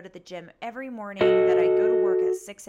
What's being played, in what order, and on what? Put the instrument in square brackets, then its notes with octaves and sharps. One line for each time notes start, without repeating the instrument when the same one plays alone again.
[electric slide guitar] F#4 A4 D#5